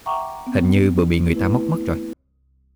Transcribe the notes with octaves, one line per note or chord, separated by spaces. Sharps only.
E5 F#5 G5 A#5 C#6 D6
B3 C4
A3 E4 B4